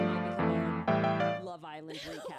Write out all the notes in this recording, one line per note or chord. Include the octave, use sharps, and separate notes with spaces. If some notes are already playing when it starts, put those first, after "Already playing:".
Already playing: G2 F3 A3 D5 F5
F2 E3 A3
A2 E3 G3 E5 G5
E5 G5
D5 F5